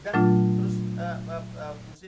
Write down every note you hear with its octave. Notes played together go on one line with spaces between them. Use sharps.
A#2 F#3 A3 D4 F4